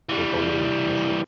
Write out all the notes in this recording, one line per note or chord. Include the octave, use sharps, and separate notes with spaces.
E3 G3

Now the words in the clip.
выполнения этих маршрутов.